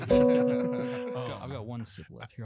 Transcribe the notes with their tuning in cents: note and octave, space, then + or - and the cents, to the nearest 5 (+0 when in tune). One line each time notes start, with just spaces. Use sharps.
B3 +0 C#5 +0